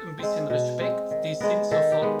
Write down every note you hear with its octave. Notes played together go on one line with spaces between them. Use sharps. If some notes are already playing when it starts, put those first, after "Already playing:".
Already playing: A4
G#3 C4
B2
G#3 C4
D#3
G#3 B3 A#4
D#3 A4
G4
G#3 B3